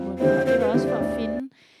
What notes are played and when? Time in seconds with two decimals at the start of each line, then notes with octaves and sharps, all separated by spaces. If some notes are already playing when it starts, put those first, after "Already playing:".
Already playing: F2
0.19 D3 G3 C4 E4 C5
0.46 F2 C5
0.60 B4
0.73 D3 G3 C4 E4 C5
0.86 D5
1.00 D2